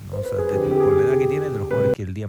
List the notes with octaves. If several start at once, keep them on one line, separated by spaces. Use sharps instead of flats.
C5
B4
G#4
F2 D3 F3 G4
G4
G#4
G#4
C3 G3 B4